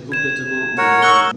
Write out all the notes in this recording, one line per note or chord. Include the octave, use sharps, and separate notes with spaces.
G#6 E7
A#4 C#5 F#5
C#6 E6 F#6 G7